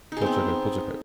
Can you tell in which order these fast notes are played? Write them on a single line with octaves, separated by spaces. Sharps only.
D#4 G#4 C4 B3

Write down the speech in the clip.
poczekaj, poczekaj.